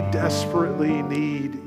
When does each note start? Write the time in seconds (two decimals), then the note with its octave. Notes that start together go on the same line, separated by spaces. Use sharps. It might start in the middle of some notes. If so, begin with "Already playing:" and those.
Already playing: G2
0.22 D3
0.56 F#3
0.89 A#3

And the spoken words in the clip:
desperately need